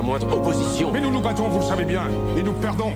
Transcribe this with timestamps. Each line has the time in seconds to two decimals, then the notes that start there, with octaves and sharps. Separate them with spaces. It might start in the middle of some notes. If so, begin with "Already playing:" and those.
0.20 C#3 F3 A#3 C#4 F4
0.81 A#2 G#3
1.11 C#4 F4
1.42 C#3 F#3 A#3
2.02 C#3 F3 G#3 D#4 F#4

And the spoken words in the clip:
moindre opposition. Mais nous nous battons, vous le savez bien, et nous perdons.